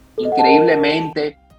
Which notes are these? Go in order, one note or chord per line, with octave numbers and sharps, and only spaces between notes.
A4
D#5
F#5
A5
A#4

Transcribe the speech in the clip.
Increíblemente,